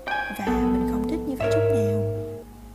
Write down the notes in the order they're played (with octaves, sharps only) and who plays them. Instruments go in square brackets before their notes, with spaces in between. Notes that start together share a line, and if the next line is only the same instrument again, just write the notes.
[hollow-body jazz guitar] G5 G#5
[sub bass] A#1 [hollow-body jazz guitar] B3 A4
[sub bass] G#2 [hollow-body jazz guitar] A#4 C#5 E5